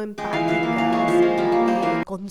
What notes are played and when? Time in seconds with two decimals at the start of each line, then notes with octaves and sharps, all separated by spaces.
0.18 G#3 G5
0.33 E3 F5
0.48 E3 F5
0.63 A#3
0.78 E3 F5
0.92 G#3 C#5
1.08 F3 C5
1.22 G#3 A#4
1.38 G3 A#4
1.52 A#3
1.68 A#3 C5
1.83 E3 A#4